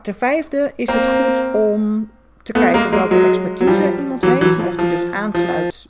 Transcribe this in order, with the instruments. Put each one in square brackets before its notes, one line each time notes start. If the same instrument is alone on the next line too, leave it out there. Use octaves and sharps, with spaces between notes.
[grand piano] A#3 C4
A3 B3
G#3 A#3
G#3 A#3
F#3 G#3
F#3
F3 G3
E3 F#3
E3 F#3
F3
F3
F3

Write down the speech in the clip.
ten vijfde is het goed om te kijken welke expertise iemand heeft en of die dus aansluit